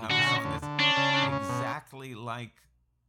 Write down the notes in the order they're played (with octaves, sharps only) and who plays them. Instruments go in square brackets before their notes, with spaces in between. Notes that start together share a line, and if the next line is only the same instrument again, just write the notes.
[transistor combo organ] D3 [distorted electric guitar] F#4
[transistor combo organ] C#4
D3
D3
[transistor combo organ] C#4 [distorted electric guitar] D4
[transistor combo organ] C#3
C#4
C#4
B2